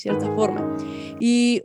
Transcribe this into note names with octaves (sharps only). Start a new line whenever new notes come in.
G#2 D#3 G#3 B4
G#4
F#4
F#2 D#3 G#3 D#4